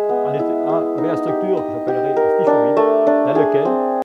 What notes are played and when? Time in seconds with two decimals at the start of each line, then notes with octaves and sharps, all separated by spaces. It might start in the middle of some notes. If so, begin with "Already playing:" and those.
Already playing: G#3 G#4 E5
0.09 B3
0.39 E4
0.69 G#4
0.98 D#4
1.28 G4
1.57 D#5
1.88 G4
2.17 A#4
2.47 D4
2.77 A3
3.07 D4
3.35 G#4
3.65 C4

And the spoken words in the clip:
avec la structure que j'appellerai stichovite, dans lequel,